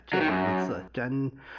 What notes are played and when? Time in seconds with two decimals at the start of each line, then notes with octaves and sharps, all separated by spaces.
0.13 F#3
0.21 D#3
0.28 F#2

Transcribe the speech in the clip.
这一次真，